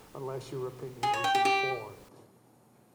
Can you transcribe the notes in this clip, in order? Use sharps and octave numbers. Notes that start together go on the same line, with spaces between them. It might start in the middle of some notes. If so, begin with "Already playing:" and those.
G#4
C#5
G5
G4
G4